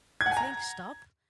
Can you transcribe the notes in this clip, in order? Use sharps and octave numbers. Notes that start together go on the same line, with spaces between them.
G#6
F#5
G#5
A#5